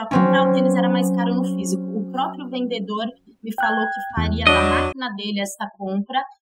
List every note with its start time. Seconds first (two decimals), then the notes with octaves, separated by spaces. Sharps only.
0.11 F#3 C4 C#4
3.58 G5 F#6 G#6
4.17 E2
4.47 F#3 D4 D#5